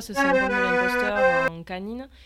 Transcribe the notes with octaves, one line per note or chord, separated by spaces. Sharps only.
C#4 C#5
C4 C5
B3 B4
C4 C5